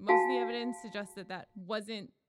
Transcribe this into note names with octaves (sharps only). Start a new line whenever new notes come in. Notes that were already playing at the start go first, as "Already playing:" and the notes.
F#4 F5 G#5 A5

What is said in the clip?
Most of the evidence suggests that that wasn't